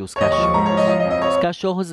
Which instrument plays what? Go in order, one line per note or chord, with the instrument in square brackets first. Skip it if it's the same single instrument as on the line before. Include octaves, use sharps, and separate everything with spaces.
[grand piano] C#5
D#2 D#5
C#6
F3
C#6
G#2 A#5
C#5
F3
D#5
F3 D#5
D#5
F2
D#5
C#5